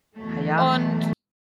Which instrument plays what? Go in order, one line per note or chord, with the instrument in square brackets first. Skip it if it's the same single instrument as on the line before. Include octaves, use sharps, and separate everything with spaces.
[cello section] E2 B2 F#3 A3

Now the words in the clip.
Ja, ja. Und